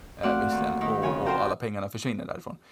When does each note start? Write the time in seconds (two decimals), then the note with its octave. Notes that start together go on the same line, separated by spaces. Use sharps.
0.23 A3 C4 F#4 D5 F5 F#5
0.52 D#2
0.81 D#3 D#4 E4
1.02 F2 C#3 C#5 G#5
1.25 F#4 C5 F5 G5 A5 A#5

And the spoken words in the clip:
eh, visserligen, och, och alla pengarna försvinner därifrån.